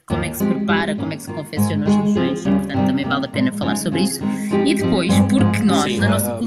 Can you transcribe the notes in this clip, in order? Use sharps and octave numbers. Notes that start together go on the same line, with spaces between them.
D#2 D#3 A#3 F4
F3 G#3 C4 G4
F3 G#3 D#4 G4
D#3 A#3 C#4
D#3 A#3 F4
G#2 D#3 G#3
D#3 G#3 D#4 G#4
F3 C4 F4 G#4
D#2 C#3 G3 C#4
C3 D#3 G3 C4
C3 D#3 A#3
A#2 F3 G#3
C#3 F3 G#3 D#4
C#3 F3 C4 F4 G#4
D#3 G#3 C4
F3 G#3 C4 D#4 G4
F3 C4 D#4 G4
G2 F3 G#3 C4
G#2 F3 G#3
C#3 G#3 C#4 G4
G#2 G3 A#3 F4 G#4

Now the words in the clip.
como é que se prepara, como é que se confecciona os rojões e, portanto, também vale a pena falar sobre isso. E depois, porque nós, Sim, na nossa cultura...